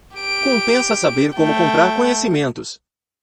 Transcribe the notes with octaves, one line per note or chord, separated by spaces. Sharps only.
G4 D7
A3 G5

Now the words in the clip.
Compensa saber como comprar conhecimentos.